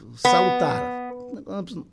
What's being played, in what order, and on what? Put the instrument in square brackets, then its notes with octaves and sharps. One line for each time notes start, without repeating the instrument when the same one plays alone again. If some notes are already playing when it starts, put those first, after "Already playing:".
[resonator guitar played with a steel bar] B3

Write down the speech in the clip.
salutar.